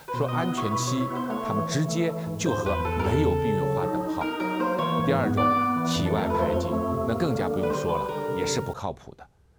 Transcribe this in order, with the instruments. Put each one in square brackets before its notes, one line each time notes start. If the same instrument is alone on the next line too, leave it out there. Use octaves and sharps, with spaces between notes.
[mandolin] B4
[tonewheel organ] B2 [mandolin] C5
[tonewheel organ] B3 [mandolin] D#5
[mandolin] D#5
[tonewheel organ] E4
[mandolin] C#5
[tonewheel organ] B2 [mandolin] B4
[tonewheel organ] E4 [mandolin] C#5
[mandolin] C#5
[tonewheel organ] B3 [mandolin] C5
[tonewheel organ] A3 [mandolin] C#5
[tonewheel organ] E3
E3
A3
E3
G#2
[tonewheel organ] F3 [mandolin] C5
[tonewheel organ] E2 [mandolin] B4
[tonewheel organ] E2 [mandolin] A4
[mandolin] A#4
[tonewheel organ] E2 [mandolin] A4
[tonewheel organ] C#3
C#3
F#3
D#4
D#4
[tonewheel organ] D#4 [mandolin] A#4
[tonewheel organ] F#3 [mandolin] A#4
[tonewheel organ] A#3 [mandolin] C5
[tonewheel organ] E3 [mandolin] C#5
[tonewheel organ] G#2
B3
[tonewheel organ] B3 [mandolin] D5
[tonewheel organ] B3
E3
F2
[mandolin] A4
[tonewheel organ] A3 [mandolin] A#4
[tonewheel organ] F3 [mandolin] B4
[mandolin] C5
[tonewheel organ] F2 [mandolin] C#5
[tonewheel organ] A3
C3
A#3
D3
G3
[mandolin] B4
[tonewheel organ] G3 [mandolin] C5
[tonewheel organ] G3 [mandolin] B4
[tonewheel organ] D3 [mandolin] A#4
[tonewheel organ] C3
C3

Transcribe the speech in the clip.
说安全期。他们直接就和没有避孕画等号。第二种体外排精，那更加不用说了，也是不靠谱的。